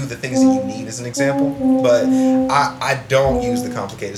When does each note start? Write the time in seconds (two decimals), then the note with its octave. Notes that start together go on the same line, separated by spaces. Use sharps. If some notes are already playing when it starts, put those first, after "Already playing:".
0.33 C4
1.17 C#4
1.59 C4
2.02 C4
3.29 B3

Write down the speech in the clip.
the things that you need, as an example. But I, I don't use the complicated